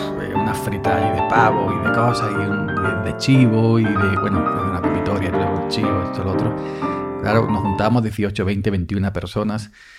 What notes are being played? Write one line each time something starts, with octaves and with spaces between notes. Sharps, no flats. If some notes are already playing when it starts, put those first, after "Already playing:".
Already playing: D2 D3 G3 D#5
D2 C3 G3 A5
A2 A3 D4 G5
G5
A5
D2 C3 F3 A3 A#5
A#5
D6
A#2 G3 A#3 D4 F6
D#6
D6
D#6
G2 D#3 A#3 F6
F6
G6
D#6
A2 F3 A3 F6
G2 D3 A3 D4
D2 D3 A3 G6
D#6
F6
D#6
C3 G3 A#3 D#4 D6
D#6
D6
F2 D3 A3 D#4
D#2 D3 G3 A#3
C3 G3 C4 D#4 D6
D#2 D#3 G3 C4 D#4
F2 C3 G3 D4 D6
D2 D3 G3 C6
A#5
A5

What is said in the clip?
una frita allí de pavo y de cosas, y un, de, chivo y de, bueno, primero la pepitoria y luego el chivo, esto, lo otro. Claro, nos juntamos 18, 20, 21 personas